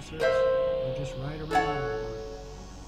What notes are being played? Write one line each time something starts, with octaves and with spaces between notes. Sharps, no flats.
A#4 C5 E5
A4 C#5 F#5